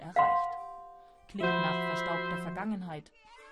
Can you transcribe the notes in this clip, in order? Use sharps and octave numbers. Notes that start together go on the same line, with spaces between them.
F5 F#5 C6
F3 F#4 C5 E5 B5